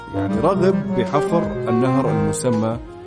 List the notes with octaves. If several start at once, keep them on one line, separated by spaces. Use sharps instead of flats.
G2
G3
C3
G3
F#3
G4
G#3
B2
F#4
C4
D#3
B4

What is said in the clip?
يعني رغب بحفر النهر المسمى